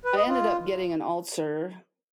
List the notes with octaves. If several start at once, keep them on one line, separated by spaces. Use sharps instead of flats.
B4
D#5
F4